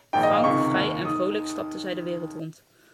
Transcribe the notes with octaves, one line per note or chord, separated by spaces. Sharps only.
A#1 G#2 D#3 G5
D#5
F5
C#2 C3 D#3 C#6
D#2 D#3
D#3 D#6